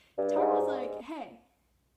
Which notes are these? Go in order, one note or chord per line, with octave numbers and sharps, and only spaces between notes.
G2
G#2